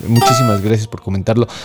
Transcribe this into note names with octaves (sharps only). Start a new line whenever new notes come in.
A#5
G4
E5